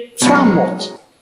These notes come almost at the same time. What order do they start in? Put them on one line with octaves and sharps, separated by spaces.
B2 F#3 D#4 G#3